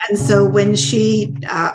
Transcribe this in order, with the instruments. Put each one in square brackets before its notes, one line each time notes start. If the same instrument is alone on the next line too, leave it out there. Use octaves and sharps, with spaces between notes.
[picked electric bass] A#2 C#3 C#4